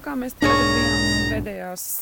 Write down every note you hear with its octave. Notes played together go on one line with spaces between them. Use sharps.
B1 G#2 A#3 D4 G#4 C#5 A#5